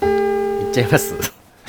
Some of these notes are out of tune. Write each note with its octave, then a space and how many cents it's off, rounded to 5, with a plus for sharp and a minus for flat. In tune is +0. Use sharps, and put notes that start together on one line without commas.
A3 +0 G4 +35